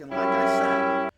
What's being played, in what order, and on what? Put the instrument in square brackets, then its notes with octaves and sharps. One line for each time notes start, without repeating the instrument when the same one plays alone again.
[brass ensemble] F#2 G5 [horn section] G3 C#4 E4